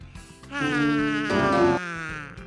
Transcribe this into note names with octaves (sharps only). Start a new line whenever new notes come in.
D3
F#1 C2 F2 G3 D6
F3 F#3